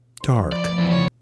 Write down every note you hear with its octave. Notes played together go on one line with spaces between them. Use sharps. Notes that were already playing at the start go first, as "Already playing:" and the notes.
C5 C6
F3
D5 B5 D6 A6
A3 B3
F2 E3
C#3 C#5 B6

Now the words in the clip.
dark.